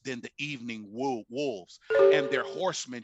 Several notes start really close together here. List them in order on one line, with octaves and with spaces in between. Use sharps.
A4 C#5 G4